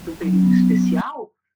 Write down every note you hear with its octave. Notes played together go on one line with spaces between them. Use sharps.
F#3
C#4
B3